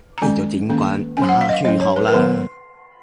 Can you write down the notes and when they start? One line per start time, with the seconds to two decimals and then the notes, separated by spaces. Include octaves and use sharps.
0.18 A#5
0.22 D#3 G#3 C#4 G#5
0.69 D#3 A#3 C#4
1.17 F#3 C#4 G#5
1.29 F#5
1.41 F5
1.49 D#5
1.53 F5
1.65 F#3 C#4 D#5
1.81 C#5
1.96 B4
2.08 A#4
2.12 D#3 F#3 B3 B4